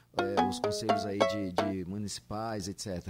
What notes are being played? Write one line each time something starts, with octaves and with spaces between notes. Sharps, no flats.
F4
B3 G#5
G#3
A3 F5
C#5 E5
E3 A#3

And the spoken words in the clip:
é, os conselhos aí de, de municipais, etc.